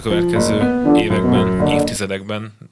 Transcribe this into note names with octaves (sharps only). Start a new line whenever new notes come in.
F3
F#1
B3
D3 F3
F#2
B2
F#2
F#1 D3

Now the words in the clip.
következő években, évtizedekben